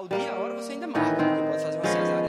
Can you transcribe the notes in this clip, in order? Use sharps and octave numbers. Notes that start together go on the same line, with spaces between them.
G3 A#3
A2 D#3 E3 B3
D#3 C4
F3 G#3 B3 C#4